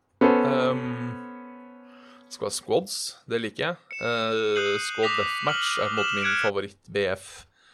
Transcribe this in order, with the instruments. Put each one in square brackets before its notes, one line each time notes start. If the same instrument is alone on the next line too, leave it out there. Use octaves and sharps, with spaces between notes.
[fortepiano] B3 C#4 A4 C5
[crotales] C#7 E7
D#6 F#6 G6 C7 D#7 F#7
D6 D#6 A#6 B6 F7
F6 F#7
F6 E7 F#7
F6 F#6 G#6 C#7 D7